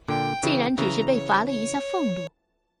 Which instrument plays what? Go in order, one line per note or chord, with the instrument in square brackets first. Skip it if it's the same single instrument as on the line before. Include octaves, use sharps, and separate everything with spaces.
[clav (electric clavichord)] A#2 D3 [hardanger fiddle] G5
[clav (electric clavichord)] C#3 E3
[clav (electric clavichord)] C#3 E3 [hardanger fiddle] A#5
[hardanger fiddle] C#5
C#5